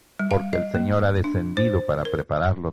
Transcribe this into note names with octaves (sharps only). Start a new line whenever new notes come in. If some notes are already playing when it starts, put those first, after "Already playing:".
G3
F5
D#5
A#3
D4
C5
A#4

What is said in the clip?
porque el Señor ha descendido para prepararlo